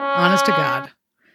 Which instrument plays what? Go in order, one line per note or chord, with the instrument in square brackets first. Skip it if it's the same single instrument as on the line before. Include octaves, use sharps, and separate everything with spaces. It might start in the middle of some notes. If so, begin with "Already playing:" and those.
Already playing: [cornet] C#4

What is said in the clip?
Honest to God.